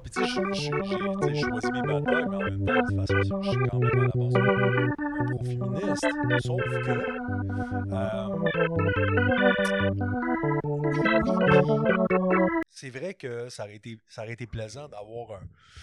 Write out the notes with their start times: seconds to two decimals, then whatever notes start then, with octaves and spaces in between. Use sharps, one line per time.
0.16 B3 F#4 A4
0.36 G3 F#4
0.45 G4
0.58 D3
0.72 F#4 A4
0.80 G3
0.91 F#4
1.00 G3 G4
1.22 D3 F#4
1.42 B3 F#4
1.63 B3 F#4
1.84 D3 G4
2.06 B3 C5
2.12 G4 B4
2.26 G3
2.39 A4 C5
2.47 G2
2.67 B3 A4 C5
2.88 G2
3.09 G2 G4 B4
3.31 G3
3.52 B2 G4
3.73 B2
3.82 A4
3.93 B2 G4
4.14 B2
4.35 G3 G4 B4
4.57 B2
4.78 D4
4.98 D4
5.20 B2
5.41 B2
5.61 G3
5.83 D4
6.03 D4 C5 E5
6.23 B2
6.30 B4 D5
6.45 B2
6.58 A4 C5
6.65 B2
6.87 B3
7.08 B3
7.28 G2
7.49 B3
7.71 G2
7.92 G3
8.13 G3
8.33 E3
8.46 D5
8.54 E3 A4 C5
8.76 G2 A4
8.87 B4
8.96 G2 A4 C5
9.08 A4
9.17 B3 B4
9.28 C5
9.37 G3 B4 D5
9.58 G3
9.80 G2
10.01 B3
10.22 E4
10.43 D3
10.64 D3
10.84 E4
11.05 A3 C5 E5
11.27 F#3
11.41 B4
11.47 D3 A4 C5
11.69 A3
11.85 C5
11.89 F#3 G4 B4
12.10 F#3 F#4 A4
12.30 E4 F#4 A4